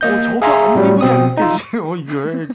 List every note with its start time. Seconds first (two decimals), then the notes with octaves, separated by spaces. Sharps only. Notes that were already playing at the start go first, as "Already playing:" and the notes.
0.01 A#3 D#5 G6
0.42 G#4 E5 F5 G#5 A#5 C6
0.75 A2 F#3 G3
1.01 B2 C4 D#6
1.37 D#4 F4